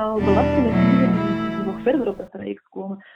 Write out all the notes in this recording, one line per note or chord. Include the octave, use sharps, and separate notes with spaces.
E2 B2 G3 D4
B2 F#3 A3 E4
E3 A3 E4